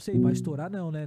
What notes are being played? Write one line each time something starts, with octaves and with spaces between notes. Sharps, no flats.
B2 F#3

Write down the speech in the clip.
sei, vai estourar não, né?